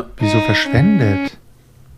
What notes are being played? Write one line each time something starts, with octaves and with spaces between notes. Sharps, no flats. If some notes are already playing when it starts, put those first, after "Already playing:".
D#4
C#4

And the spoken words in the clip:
Wieso verschwendet?